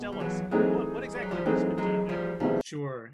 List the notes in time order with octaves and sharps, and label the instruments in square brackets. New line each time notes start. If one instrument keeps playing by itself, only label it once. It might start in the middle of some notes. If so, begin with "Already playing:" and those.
Already playing: [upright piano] B2 G#3
[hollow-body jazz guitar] G3
E3 F#3
[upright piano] E3 A3 C4 D#4 G#4 [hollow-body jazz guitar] F#3 G#3
[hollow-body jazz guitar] G3
F#3
F3 G3
[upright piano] E3 A3 C4 D#4 G#4 [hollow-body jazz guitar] F#3 G#3
[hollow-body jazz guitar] F#3 G#3
F3 G3
[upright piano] C3 D#3 G#3 B3 E4 [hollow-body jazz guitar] F3 G3